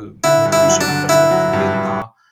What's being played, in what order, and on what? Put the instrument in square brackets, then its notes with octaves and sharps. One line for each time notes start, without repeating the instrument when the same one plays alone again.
[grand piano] D3 [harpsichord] E4
[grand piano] G2
[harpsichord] E4
[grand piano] F#3
[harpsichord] D4
[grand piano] D3
[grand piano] D3 [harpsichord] E4
[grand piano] F#3
G2
G2